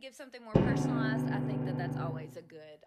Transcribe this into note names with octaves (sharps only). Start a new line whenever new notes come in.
D2 B2 D3 C#4